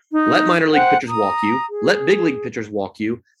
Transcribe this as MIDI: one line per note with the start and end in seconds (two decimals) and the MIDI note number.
0.11 0.51 63
0.73 0.96 72
0.73 0.96 78
0.73 0.96 79
0.73 0.96 90
1.08 1.65 82
1.08 1.65 87
1.67 2.46 68